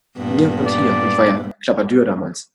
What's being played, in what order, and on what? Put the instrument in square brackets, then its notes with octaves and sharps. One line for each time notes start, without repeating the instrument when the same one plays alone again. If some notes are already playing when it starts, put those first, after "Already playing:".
[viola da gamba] G2 A#2 B3
[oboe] D5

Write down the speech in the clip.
Hier und hier. Und ich war ja Klapperdür damals.